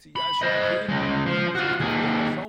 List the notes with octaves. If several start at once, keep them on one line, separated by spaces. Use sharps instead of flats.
B5
C5 D#5
C#3 G#3
F3 C5
F4 F#4
D#2 G#4